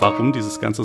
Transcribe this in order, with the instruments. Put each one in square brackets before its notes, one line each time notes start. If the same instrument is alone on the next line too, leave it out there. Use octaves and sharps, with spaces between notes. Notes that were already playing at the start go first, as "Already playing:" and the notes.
[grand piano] D#4 [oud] C#5